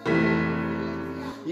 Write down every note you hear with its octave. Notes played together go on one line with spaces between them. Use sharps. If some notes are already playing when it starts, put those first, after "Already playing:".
F1 C3 E3 A3 B6